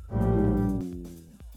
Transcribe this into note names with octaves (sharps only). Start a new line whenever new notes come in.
A#1 A2 G3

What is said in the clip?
do.